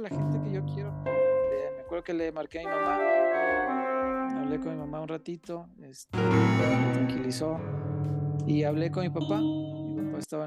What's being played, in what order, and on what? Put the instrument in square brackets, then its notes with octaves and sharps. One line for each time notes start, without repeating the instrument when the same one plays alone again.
[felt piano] G1
C5
[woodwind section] D4 G4
F4 C5 E5
F#2 F#3 D4 C5 C#5 F#5
C4
[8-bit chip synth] A2 [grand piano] F#3 A#4
[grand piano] A2 [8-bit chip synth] C4 C#7
[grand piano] E3
B2
[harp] F#1 G#2 D3
[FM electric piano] D#4
[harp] G3